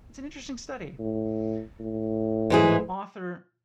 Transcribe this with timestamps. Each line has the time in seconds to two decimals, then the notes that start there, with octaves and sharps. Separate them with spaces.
0.99 A2
1.79 A2
2.50 G#2 E3 G#4